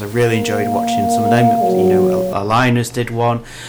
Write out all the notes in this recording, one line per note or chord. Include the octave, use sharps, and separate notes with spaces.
A#3
F#3